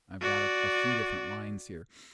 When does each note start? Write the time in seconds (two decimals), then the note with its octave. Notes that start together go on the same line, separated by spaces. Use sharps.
0.21 F#4 D5